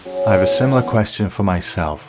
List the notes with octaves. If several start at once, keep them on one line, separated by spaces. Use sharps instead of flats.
F#3 C#4 G#4
E3 G#3 B3 E4
C#3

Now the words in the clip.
I have a similar question for myself.